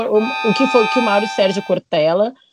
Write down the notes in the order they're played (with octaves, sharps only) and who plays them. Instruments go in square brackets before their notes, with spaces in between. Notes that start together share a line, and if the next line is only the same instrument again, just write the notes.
[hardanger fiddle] G5 A5 [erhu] D#6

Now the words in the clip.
o, o, que foi que o Mauro Sérgio Cortella